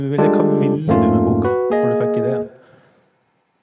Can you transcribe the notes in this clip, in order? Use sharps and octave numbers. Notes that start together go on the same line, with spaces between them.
G3 G#3 D4 F4 G4 A4
F2 G#2 A3 A#3 C#4 F4
F#4 B4
A#3 G#4 D#5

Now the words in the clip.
hva ville du med boka når du fikk ideen?